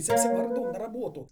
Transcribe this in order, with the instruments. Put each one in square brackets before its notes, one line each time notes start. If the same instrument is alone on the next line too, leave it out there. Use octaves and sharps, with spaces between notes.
[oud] A#3 [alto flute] C#5
[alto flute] C#5
B4
B4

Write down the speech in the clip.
со всем городом на работу.